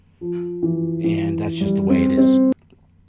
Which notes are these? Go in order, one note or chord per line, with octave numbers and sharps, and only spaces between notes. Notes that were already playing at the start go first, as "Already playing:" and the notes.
F3
E3
E3
G3
C4
C4